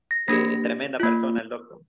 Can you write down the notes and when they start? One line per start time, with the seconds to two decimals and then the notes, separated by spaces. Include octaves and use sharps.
0.11 A#6
0.28 A#3 D4 G4 A#6
1.00 A#3 F4